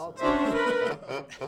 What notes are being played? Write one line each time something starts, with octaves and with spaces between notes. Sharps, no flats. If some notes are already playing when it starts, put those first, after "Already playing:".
C#4 D4 F#4 C5 E5
A#4 B4